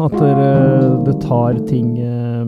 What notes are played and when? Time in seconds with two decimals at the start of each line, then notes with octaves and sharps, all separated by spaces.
0.12 G#3 F4 F#4
0.54 D3 D#3 F3 G3 C4
1.07 G3
1.52 A3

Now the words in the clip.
At det, det tar ting